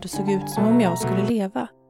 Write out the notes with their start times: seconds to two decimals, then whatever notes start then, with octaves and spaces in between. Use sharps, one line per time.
0.13 D3 G3 G#5
0.28 A5
0.41 G#5
0.52 G#5
0.56 B2 F#3 A3 A5
0.71 A#5
0.86 A#5
1.00 B2 F#3 A3